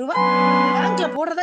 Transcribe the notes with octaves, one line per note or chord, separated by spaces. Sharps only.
F#3 B3 C#4 D4 B4 G#5 B5 C6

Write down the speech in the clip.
ரூபா பேங்க்ல போடுறதா